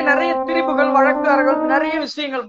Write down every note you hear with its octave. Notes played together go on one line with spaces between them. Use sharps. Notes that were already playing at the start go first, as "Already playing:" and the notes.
Already playing: C4
C4
D4
D#4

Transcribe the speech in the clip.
நிறைய திரிபுகள் வழக்காரர்கள் நிறைய விஷயங்கள்